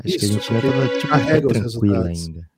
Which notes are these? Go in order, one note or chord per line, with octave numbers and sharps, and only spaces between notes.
C#4 B4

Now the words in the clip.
Acho isso, que a Argentina estava tipo, tranquila ainda.